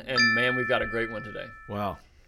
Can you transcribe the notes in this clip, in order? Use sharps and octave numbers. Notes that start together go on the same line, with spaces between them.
E6 A6 D7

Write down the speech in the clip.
And man, we've got a great one today. Wow.